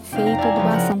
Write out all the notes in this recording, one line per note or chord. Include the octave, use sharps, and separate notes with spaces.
C3 D#4 F5 G5
A#5
E4 D5 F5 G#5
C#3 F3
A#4 F#5